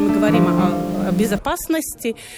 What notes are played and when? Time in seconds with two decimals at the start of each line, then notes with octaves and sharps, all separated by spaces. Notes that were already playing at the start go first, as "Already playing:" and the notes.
Already playing: D4
0.09 A3
0.27 E3
0.33 F3
0.58 G3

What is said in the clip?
мы говорим о, о безопасности,